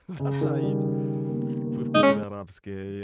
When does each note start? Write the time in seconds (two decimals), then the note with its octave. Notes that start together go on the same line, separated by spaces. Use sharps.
0.20 C#3
0.41 D#3
0.63 G3
0.85 C#4
1.29 A#3
1.36 B3
1.66 A#3
1.95 G#3 D#4
2.03 C#4